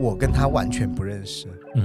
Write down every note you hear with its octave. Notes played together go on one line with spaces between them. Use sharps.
B3